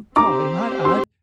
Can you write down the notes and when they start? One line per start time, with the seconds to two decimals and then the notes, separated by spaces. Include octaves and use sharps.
0.16 C4 G4 C5 A#5 D6
0.85 C6 E6